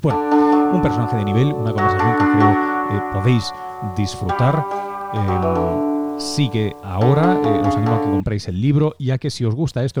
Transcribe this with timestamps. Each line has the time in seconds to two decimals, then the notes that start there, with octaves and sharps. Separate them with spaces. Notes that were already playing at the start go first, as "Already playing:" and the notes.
0.10 D3 D4
0.31 D3 D4
0.52 F#3 F#4
1.78 F#3 F#4
1.99 D3 D4
2.20 D3 D4
2.40 F#3 F#4
4.29 G3 G4
4.71 G3
5.16 G3
5.28 F#3
5.42 E3
5.55 D3
7.01 D3
7.23 D3
7.44 C#3
7.64 C#3
7.86 D3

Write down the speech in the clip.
Bueno, un personaje de nivel, una conversación que creo eh, podéis disfrutar. Em, sigue ahora. Eh, os animo a que compréis el libro y a que si os gusta esto